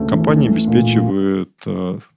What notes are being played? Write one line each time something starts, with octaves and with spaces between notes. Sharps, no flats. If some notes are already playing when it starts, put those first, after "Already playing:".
Already playing: D2 C#3 A3
E3
A3
A#2
F4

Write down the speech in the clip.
Компания обеспечивает э,